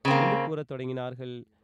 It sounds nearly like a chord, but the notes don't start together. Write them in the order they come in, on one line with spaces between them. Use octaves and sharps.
C#3 C4 A#3